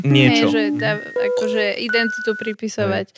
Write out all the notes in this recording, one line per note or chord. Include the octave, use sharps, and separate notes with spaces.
D4
A#6
B4
F#6